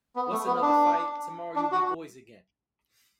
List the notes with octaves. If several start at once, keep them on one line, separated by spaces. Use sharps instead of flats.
B3
A3
B3
D4
D4
F#4